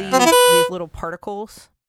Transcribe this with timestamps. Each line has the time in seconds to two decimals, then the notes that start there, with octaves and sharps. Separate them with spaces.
0.13 C4
0.19 B3
0.26 E4
0.32 B4